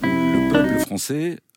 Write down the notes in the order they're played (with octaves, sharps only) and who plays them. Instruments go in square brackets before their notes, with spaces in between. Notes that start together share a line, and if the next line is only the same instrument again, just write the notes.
[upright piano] C3 [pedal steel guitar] E4
[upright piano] C2
[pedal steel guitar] D4
[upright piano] F#3 [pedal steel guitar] D#4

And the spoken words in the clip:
où, le peuple français